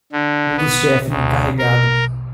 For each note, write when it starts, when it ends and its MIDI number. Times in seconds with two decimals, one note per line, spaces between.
0.12 0.56 50
0.57 0.99 59
1.09 1.49 38
1.58 2.04 70